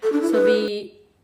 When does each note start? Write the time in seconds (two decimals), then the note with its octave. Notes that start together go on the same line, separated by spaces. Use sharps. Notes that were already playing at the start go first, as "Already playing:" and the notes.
0.03 A4
0.12 D4
0.22 E4
0.32 B4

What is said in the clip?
So wie